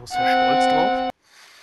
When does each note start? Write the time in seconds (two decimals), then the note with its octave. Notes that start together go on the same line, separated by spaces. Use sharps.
0.13 C4 F#5